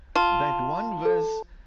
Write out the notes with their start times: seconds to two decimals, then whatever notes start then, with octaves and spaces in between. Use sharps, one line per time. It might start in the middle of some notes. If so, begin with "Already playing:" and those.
0.15 F4 A5
1.05 A4